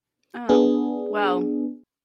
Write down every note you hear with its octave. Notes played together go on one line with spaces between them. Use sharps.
B3 D4 G#4